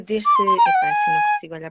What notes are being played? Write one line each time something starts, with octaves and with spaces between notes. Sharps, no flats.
D6
C6
C6
A#5
G5
F#5
G5
G#5